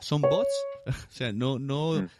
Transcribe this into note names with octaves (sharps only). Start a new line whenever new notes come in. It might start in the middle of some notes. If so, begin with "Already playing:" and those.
C#5